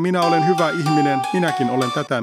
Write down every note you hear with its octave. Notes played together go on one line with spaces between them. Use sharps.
G4
F5
G4
G#5
F#4
D5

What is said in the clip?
minä olen hyvä ihminen, minäkin olen tätä